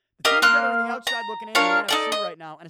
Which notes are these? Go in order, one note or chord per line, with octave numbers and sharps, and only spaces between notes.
G4 A#4 D#5 F5
A#3 F5 C6 F#6
A#5
D4 F4 A#4 C#5
D#4 A4 D5
D#5